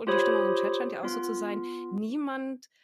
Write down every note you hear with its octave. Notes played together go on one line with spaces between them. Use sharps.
F4 G4 C5 C#5 B5 D#6
B3 F4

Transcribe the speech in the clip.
und die Stimmung im Chat scheint ja auch so zu sein, niemand